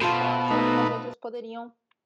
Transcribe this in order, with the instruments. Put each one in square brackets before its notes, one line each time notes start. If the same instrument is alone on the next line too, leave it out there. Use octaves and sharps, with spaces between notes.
[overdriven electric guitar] B2 [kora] F4 A4 C5
[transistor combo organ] A3 D#4 B4